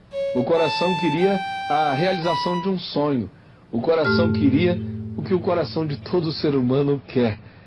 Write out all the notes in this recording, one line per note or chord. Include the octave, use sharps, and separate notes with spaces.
C#5
A5
G5
B5
F#2 A2 A3 G4 F6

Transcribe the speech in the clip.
O coração queria a realização de um sonho. O coração queria o que o coração de todo ser humano quer,